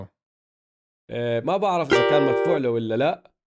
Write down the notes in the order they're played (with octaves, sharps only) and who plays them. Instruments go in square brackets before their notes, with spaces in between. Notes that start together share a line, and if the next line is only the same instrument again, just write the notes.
[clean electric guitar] F4 G4 A#4 D5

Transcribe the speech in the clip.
آه، ما بعرف إذا كان مدفوع له ولا لا